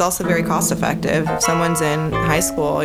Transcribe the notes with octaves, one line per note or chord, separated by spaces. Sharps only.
E3 F3 G#3 A3
A#4 C5 D#5 F5 F#5 A5
A#4 F5 B5 C#6 E6 F6
A1 G4 C#5 C6 D6 A6
C#4 E5